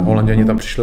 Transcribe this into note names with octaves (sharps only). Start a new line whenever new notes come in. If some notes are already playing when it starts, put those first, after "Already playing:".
Already playing: F3 C#4
A2
A2
A3